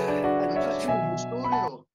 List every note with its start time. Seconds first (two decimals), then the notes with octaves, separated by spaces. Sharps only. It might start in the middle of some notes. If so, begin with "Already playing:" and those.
Already playing: C#3 F#3 G#4 A4 B4 C#5 E5
0.08 D4
0.24 D4 F#4
0.56 C#5 E5
0.88 B2 F#3 E5 G#5
1.44 B5
1.52 F#5 A5